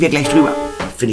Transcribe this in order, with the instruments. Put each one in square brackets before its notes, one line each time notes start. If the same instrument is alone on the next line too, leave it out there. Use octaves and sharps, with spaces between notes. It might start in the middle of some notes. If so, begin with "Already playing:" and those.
[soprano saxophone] D4 [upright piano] G#4 A4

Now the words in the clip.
wir gleich drüber. Finde